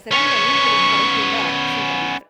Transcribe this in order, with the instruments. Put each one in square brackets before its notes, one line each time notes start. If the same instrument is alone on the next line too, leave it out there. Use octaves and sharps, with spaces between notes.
[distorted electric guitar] B3 C#4 [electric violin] C#6